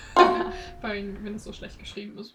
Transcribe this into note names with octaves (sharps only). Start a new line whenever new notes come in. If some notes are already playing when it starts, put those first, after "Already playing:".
F4 F#4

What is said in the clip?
Ja. vor allem, wenn es so schlecht geschrieben ist.